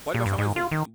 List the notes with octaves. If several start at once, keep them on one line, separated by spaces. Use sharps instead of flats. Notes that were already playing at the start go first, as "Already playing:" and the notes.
A#2
G2
G#2
F4
D#3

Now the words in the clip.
Pode baixar mais um.